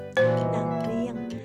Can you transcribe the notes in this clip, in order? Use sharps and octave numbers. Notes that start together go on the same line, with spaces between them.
A#2 E3 F#3 C5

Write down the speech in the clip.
นางเกลี้ยง